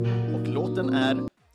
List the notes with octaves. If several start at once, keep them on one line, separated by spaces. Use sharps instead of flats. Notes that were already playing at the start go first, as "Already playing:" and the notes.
Already playing: A#2 F#3 A#3
F#4
D#4
D4
A#3
C4
D4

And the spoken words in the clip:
Och låten är